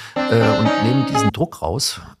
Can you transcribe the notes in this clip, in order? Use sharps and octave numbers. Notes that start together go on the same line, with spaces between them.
C4 D4
C4 D4
C#4 D#4
G#4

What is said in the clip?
äh, und nehmen diesen Druck raus.